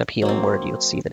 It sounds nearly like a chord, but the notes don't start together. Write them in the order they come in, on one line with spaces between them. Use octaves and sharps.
F#3 A#3 C4